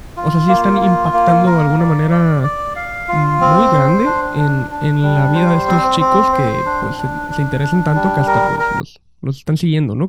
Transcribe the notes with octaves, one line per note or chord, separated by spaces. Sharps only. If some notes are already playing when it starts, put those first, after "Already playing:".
F4
A#3
F4
A#3
A#4
D5
D5
D5
F5
F4
C4
C5
D4
D4
D4
G3
C5
C4
C4
C5
D4
D4
D4
D4
G3
A#4
A#4